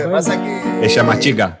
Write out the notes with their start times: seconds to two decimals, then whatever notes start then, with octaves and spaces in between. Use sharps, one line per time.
0.25 F#3 A#3 D4
0.62 F#3 A#3 D4
1.01 C3 E3 G3 B3 D4 D#5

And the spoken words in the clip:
lo que pasa que. Ella más chica.